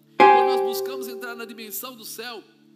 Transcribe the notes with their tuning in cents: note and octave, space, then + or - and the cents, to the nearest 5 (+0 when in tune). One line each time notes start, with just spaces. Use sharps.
G4 -10 C5 +0 G#5 +0